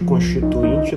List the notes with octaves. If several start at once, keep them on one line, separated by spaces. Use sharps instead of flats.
F3
C2
D#4
D#4